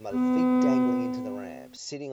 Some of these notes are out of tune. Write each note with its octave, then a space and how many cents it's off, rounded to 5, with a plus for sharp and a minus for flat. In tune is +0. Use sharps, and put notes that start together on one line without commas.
B3 +40